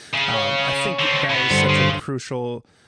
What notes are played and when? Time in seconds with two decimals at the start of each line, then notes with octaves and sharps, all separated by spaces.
0.14 C#3
0.34 C#5
1.00 D3 C4
1.30 A2 B3
1.50 G2 D3 C5
1.70 C#3